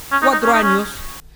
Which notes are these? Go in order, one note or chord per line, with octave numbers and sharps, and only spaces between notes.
C#4
D#4
D#4
C#4
D#4
C#4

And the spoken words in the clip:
cuatro años